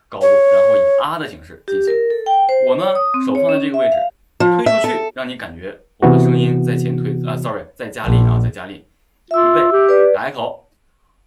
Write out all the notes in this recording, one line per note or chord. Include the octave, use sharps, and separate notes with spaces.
C#5
G4
A#4
A4
G5
C5
C#5
D#6
C4
C#5
C#4
E5
F5
F3
E5
A4
C3 E3 B3 F#4
A#1
F4 E5 E6
G4
B4 D5